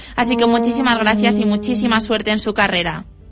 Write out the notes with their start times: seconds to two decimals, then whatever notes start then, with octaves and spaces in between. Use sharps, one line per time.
0.21 A#3
0.88 G#3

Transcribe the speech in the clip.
Así que muchísimas gracias y muchísima suerte en su carrera.